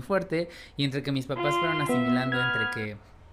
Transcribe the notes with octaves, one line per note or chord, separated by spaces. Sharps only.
F4 C6
B3 E5
B3 F6 G#6